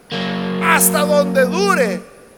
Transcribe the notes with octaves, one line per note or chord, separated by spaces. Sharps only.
F#3 A#3